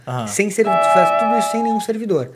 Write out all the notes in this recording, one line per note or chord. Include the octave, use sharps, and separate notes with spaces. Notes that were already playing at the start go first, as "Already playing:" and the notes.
D5 E5 G#5